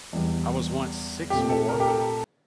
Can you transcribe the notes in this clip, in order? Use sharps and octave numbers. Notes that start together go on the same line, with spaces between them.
E2 E3 G3
A#2 A3 C4 G4
A4
A#4
G4
A4